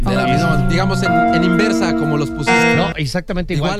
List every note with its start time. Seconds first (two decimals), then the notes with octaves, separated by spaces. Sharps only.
0.16 C3 F#3 F5
1.05 A#3 E4 F5
2.47 E3 A#3 F#5